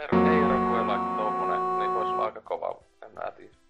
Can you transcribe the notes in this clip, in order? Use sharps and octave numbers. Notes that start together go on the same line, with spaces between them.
F2 F#3 A#3 F#4